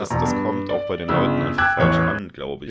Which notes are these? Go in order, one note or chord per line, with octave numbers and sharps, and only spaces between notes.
E1 A#5
G2
D5
G1 C#3 E6
G5 D6 E6 F#6 G#6
A1 E2 C#5